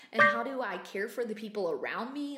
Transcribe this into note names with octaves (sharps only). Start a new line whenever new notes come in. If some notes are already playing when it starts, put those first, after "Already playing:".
D5 D6 G6 A#6 C7